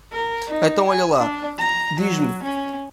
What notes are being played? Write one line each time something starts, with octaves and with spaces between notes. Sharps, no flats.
A#4
D#4
G#5
D4
A#5
F#3
C#4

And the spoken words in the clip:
Então olha lá, diz-me